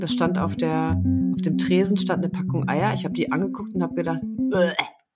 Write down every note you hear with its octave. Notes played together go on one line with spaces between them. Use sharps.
B3
F#3
G2
B3
C4
F#2
C4
F#3
F#3
C4
F#3
F#3
B3
F#3
F#3
C3
F#3
C3
F#3
B3
C4
C4
A3
C4
C4
C4
A3
C4
F#3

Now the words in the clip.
Da stand auf der, auf dem Tresen stand eine Packung Eier. Ich habe die angeguckt und habe gedacht, Bäh.